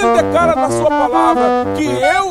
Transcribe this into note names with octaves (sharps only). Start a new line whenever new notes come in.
A#3
G2
E2
C4
A#2
D4
E4
B3
G2
B2
F#5